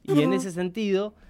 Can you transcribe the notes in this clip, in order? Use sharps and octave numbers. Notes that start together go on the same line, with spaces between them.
G4
D4
C4